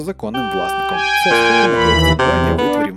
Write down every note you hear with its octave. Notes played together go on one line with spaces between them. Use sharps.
G4
G5 G#5
A#2
D#2 E3 B5
E2 C3
B3 D4